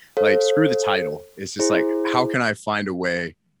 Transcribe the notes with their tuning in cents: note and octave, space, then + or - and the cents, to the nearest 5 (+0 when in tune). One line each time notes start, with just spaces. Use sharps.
A4 +0 C5 +40 F5 +0
E4 +0 G#4 +0 C5 +15